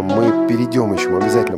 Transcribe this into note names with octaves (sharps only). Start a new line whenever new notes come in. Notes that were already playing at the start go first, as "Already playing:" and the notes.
Already playing: C#3 F#3
C#4
C#4
E4
B3 F#4
A3 F#4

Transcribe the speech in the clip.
мы перейдем еще, мы обязательно